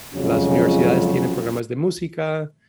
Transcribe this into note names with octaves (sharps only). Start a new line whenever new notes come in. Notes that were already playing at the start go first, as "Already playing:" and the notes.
F2 C#3 F#3 G#3 C#4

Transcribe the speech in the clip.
Las universidades tienen programas de música,